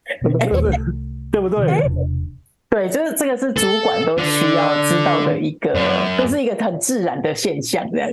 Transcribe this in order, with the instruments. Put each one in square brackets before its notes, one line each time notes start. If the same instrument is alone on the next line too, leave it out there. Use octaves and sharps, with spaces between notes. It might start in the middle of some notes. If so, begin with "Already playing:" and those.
[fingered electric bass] B2 B3 C4
D#2 A#2
C2 A3
C3 D#3 F3 G3
E1 C3 D4
[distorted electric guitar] A4
D3
F#2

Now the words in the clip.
对不对？对不对？对，就是这个是主管都需要知道的一个，这是一个很自然的现象，这样。